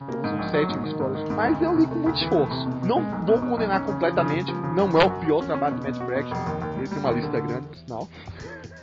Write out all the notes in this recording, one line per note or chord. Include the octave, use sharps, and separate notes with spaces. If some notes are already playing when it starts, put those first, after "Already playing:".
Already playing: C#3
A#3
G#2
A#1
F#3
G#2
D#3
G#2
D#3
G#2
D2
A3
C3
A3
D2
E3
A3
C3
B2
B2
G#3
B1
B2
B2
B1
C#4
C#3
F3
C#3
C#3
F3
C#3
G1
F#2
F#4
F#4
C#4
C#4
B2
B2
F#4
B2
F1
D#2
D#2
G3
G3
D#2
D3
D3